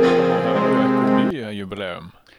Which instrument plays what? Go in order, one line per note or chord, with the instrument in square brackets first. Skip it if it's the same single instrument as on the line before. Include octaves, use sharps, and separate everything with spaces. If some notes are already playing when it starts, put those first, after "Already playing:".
Already playing: [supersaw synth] F3 C4 G#4 [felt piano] A#4
[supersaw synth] C3 G#3 C4